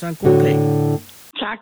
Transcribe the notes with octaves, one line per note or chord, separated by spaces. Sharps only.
A2 D3 F#4 C#5